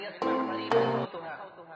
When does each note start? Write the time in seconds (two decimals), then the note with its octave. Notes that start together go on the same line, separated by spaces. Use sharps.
0.22 A2 C4
0.70 C3 A#3